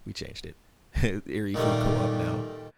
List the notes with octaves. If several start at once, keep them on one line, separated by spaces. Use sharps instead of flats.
A#2 D#3 G3 A3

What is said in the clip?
We changed it. Erie Food Co-op now.